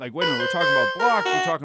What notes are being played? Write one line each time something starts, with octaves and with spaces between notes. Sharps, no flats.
B4
C5
C5
A#4
F#4